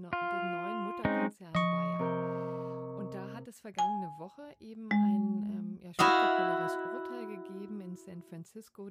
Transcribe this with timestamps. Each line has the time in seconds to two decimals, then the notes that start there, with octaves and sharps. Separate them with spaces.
0.13 F4
1.05 G#3 C4 C#4 D#4
1.55 F3 D#5 C#6
1.99 C3 A#4 G6
3.79 G#5
4.91 G#3
5.99 E4 F#4 D#5 F5